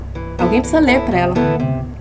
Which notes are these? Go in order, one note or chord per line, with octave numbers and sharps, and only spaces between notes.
E3
B3 E4 A4
E3
B3 E4 A4
C3
E3 B3 E4 A4
C3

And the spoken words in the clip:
Alguém precisa ler para ela.